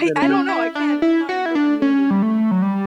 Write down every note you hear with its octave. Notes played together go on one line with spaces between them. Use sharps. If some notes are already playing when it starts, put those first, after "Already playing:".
C#4
E4
D4
E4
F#4
E4
D4
C#4
G3
A3
F#3
G3